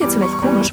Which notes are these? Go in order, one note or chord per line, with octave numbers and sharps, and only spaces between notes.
E2 E3 G3 D6
C#6
C#6
E2 E3 G3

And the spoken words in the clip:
jetzt vielleicht komisch,